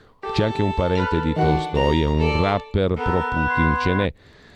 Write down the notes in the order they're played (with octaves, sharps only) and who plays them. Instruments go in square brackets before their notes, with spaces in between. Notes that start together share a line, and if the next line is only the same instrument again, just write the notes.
[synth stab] G4 [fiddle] A4
[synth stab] B4 B5 F6
[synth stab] D#3 F#4 [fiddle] D4 F#5
[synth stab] C3 [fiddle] A#5
[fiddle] A4 D5
[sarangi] B3 [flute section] A4 A#4 E6
[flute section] C6 G#6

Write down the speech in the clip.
C'è anche un parente di Tolstoi, è un rapper pro Putin, ce n'è